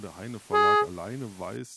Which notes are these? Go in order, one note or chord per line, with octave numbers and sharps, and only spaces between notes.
G#4